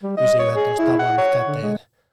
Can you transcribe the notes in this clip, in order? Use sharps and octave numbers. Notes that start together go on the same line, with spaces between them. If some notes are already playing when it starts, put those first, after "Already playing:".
G3
D#5
C#5
G#4
E4
F#5
C#5
D3
G#3